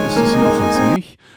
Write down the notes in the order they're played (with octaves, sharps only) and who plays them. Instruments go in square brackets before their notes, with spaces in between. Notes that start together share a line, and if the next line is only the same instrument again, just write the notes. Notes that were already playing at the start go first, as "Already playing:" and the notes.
Already playing: [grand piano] D#3 F3 G#3 [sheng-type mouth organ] C#5 G#5
[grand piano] A#3
[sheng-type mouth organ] D#4
[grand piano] A#3
G#3
[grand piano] C4 [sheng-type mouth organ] G#5